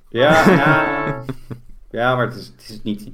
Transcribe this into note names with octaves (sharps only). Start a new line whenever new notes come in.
C#4 E4 A4 C#5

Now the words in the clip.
Ja, nou, ja, maar het is, het is niet.